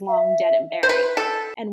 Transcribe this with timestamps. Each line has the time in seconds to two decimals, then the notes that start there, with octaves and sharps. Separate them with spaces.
0.08 F5
0.12 E5
0.83 C5
0.89 B4
1.17 A4